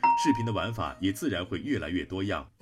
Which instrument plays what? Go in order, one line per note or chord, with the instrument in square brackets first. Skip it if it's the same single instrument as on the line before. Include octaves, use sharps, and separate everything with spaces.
[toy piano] A#5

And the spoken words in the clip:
视频的玩法也自然会越来越多样。